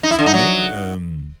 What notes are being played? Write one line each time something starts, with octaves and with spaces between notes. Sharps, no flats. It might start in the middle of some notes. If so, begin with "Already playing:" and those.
D#4
E4
D3
D#4
F#3